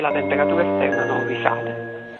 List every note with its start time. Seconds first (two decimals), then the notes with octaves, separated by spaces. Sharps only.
0.11 G2 D5
0.92 A#2 G#6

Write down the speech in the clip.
la temperatura esterna non risale.